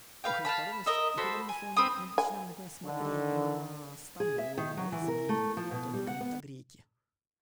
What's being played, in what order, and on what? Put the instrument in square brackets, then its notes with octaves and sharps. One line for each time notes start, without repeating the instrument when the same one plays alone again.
[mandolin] B4 F5 G5
F5 F#5 A5 B5
A#4 D#5 E5
F#4 A4 C5 B5
G#5
C4 B4 D#6
[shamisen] G#5
[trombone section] D3 D#3
[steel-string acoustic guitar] G#4
E5
D#3
F#3
E3
A#4
A3
F3
B2
G3
F#5
B3